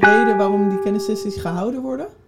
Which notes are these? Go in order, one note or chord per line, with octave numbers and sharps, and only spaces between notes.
G4 G#5 F#6